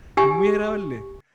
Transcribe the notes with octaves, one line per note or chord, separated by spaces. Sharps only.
G4 G#5 C#6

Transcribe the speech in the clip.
es muy agradable.